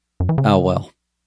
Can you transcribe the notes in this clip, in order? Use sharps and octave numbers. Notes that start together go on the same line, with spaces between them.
F#2
E3
C#3